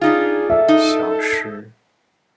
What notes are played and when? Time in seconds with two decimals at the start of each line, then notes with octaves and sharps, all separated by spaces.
0.01 D4 D#4 F4 G#4
0.50 A4 E5
0.68 D#4